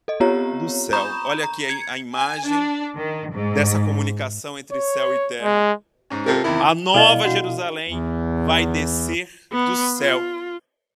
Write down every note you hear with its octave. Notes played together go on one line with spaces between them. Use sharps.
A4 D#5
B3 C4 F4 G4 C#5 A#5
A#5 B5 C#6 D#6 G6 E7
A#5
G#6 C#7
G#5
D4
D#3
G#2
C#5
G#3
G#2 C#4
C3 F4 A4 A#4
E2 C3 D#3 E4
D6
B2 E4 A4 D5 D#5 F5
D4 F#4 F#5
E2
B3
F4